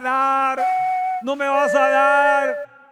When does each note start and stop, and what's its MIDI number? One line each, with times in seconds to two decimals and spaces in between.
0.58 1.17 78
1.53 2.62 74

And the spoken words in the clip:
dar? No me vas a dar